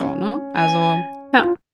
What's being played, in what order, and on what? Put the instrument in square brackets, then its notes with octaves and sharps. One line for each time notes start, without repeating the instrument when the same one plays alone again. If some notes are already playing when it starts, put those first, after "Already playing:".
Already playing: [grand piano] C#4
[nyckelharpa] G#5
[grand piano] F4